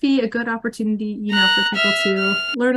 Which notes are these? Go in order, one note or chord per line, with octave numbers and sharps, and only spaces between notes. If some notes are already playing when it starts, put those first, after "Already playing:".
A#5 F#6
E5 F6
F6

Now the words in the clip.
be a good opportunity, you know, for people to learn